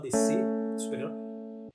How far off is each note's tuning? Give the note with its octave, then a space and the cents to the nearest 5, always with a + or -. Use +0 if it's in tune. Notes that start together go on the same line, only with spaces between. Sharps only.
A3 +15 C#4 +10